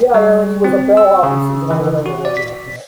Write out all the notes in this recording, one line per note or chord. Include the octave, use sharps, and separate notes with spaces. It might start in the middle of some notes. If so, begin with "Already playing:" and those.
G3
C4
E6
C#3
E3
F#4
D5
B6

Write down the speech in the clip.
yeah, Aaron, he was a bellhop in season one or whatever the was. You know, you know,